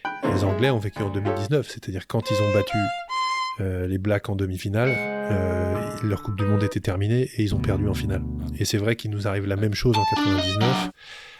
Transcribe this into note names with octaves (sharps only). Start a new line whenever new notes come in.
G5 B5 F#6
B2 D3 E3 A#3 C4 C#4
G#3 E5
G#5
D2
F4 G4 A4 C#5
C5
F5
C6
C#2 G#3 C5 F#5
D3
D#4 B4
D2 B2
A5
D4
D#5
F#3 D4